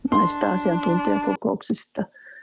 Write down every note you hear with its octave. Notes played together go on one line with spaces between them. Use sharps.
D4 C6